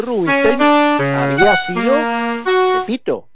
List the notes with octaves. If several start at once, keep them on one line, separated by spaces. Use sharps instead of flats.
C#4
D4
C#3
F#5
A#3
F#4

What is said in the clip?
Rubinstein había sido, repito,